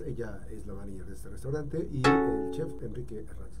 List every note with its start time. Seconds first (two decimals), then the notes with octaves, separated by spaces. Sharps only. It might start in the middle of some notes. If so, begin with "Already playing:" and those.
2.04 C#4 F#4 A4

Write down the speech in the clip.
Ella es la manager de este restaurante. Y el chef Enrique Hernández.